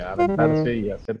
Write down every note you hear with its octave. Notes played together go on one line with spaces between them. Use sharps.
F4
G3
D#3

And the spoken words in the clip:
aventarse y hacer